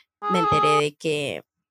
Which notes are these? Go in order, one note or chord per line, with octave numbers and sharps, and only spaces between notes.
G#4
A4
G#4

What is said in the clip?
me enteré de que